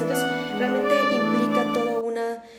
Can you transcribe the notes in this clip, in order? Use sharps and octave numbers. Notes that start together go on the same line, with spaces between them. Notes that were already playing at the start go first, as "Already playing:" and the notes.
Already playing: E3 B3 D4
F#5
G#3 D4
D5
E3 A3 D4
D5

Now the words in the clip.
Entonces, realmente implica toda una